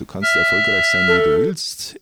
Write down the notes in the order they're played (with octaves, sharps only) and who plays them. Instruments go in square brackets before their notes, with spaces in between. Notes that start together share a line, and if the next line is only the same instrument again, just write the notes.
[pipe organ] E5 F6
[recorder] A4